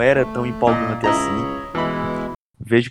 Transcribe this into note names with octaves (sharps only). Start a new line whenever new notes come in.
A3
A#2 D#5
C#2 E4 C#5 D#5 A#5
B2 E3 G#3 E4 B5